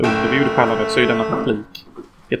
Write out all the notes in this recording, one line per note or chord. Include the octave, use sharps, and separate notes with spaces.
F#1 A3 G5 E7